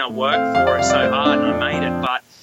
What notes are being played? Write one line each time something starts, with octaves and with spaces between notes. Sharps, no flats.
A2
A3 C4 F5
F2 F5
D5
C3 G3 C4 F5
D5
A2 C5
A3 C4 D4
F2 D4
F3 C4